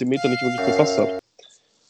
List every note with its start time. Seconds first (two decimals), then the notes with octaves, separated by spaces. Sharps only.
0.15 F5
0.58 F#2 E5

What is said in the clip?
dem Meter nicht wirklich befasst hat.